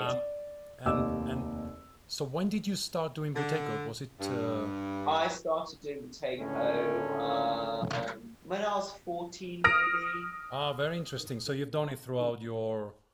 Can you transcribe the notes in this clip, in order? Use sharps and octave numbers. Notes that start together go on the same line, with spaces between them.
D5
F1 D#2 D#5 D6 E6
D3
G2
C#2 A2 D3 A3 C#4
D#6 F6 A#6 D7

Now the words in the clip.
Um, and and so when did you start doing Buteyko? Was it uh, I started doing Buteyko um, when I was 14, maybe. Ah, very interesting. So you've done it throughout your.